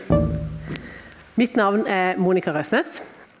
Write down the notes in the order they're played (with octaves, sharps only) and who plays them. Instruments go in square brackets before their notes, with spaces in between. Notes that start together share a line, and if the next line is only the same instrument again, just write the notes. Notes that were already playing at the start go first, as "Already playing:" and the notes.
[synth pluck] A1 D#2 D5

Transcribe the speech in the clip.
Mitt navn er Monica Røsnes,